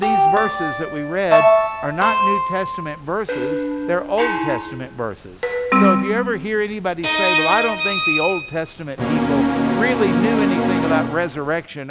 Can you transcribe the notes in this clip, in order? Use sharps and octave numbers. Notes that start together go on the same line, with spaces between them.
G4
D5
E5 A5 C#6
C5
D4 B4 G6
D#4 E4 G#4 G#5 C6
B4
G3 C4 E6
D#4
D#6
D#2 B2 A#3 C#4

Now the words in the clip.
these verses that we read are not New Testament verses, they're Old Testament verses. So if you ever hear anybody say, Well, I don't think the Old Testament people really knew anything about resurrection